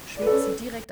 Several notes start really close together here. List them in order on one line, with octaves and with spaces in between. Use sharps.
D5 B4 A4 C#4